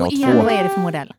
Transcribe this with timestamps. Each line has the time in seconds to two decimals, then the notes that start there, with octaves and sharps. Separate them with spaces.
0.23 C4
0.32 D4
0.40 A3
0.49 G4